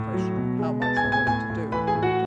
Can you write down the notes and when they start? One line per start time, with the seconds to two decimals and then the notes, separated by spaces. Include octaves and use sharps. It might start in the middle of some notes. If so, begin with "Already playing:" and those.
Already playing: A2
0.13 F#3
0.36 B2
0.59 G#3
0.82 B3 A5 A6
0.96 G#5 G#6
1.05 A2
1.12 G#5 G#6
1.27 A2 G#5 G#6
1.50 A2
1.72 E3 B4 B5
1.87 G#4 G#5
1.95 A2
2.02 F#4 F#5